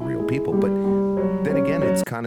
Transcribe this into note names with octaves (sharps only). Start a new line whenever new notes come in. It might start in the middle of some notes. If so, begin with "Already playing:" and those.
Already playing: E4
G#3
G3
G3
F#3
C#4
F#3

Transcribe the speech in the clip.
real people. But then again, it's kind